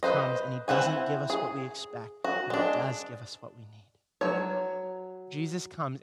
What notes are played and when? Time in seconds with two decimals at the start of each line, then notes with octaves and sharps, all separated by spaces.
0.03 B4 C5 D#5
0.68 C4 E4 F#5 G#5
1.30 G#4
2.24 F#4
2.50 G#3 D4
4.21 F#3 C#5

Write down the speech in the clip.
comes and He doesn't give us what we expect, but He does give us what we need. Jesus comes